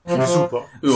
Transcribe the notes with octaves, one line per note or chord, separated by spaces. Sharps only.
F3
C3
F3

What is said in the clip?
Finde ich super. Ja.